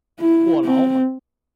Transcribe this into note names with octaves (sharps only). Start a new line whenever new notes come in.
E4
C4